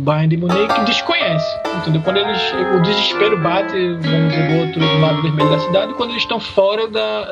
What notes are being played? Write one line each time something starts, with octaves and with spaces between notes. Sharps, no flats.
C#4 G#4 A4
C#4 G4 F5 A5
D#5 E5 D6
D4 E4 A4
B2 G#3 F5
F#4 A4 F5 G5 G#5 A#5
C4 G#4
G#3 C4 F#4 F5 B5
C3 D#3 B3 D4 F4
A2 F3 G#3 E4
A#3 C#4
C#4 F4
F#4
C#4 A#4 C#5
D3
D4 A4 C5 C6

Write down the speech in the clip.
Bayern de Munique desconhece, entendeu? Quando eles o desespero bate, vamos dizer, do outro do lado vermelho da cidade, quando eles estão fora da,